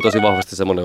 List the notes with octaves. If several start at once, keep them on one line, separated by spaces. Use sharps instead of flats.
C#6
E5
D#5
F#5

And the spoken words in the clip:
tosi vahvasti semmoinen